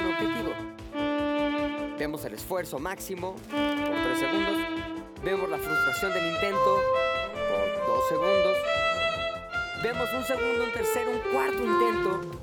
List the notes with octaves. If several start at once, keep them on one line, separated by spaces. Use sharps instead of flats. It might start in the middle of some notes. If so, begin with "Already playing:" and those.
Already playing: E4
D4
D4
E4
G4
F5
E5
C5
E5
D5
C5
D5
E5
F5
E5
A#4
A4
G4
F4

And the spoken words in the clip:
un objetivo. Vemos el esfuerzo máximo por 3 segundos, vemos la frustración del intento por 2 segundos, vemos un segundo, un tercero, un cuarto intento,